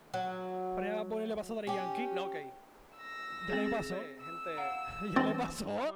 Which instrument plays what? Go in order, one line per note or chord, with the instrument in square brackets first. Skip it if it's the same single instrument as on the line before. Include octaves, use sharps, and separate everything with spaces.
[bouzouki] F#3
C#4 G4
[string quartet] E6 A#6
[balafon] C4 G#4
[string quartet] E6
[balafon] F5 F#5 A#5
[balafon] E3 D4 B4 [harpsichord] C4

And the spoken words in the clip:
Pero ya Bad Bunny le pasó a Daddy Yankee. No, ok. Ya le pasó. Gente, gente, Ya le pasó.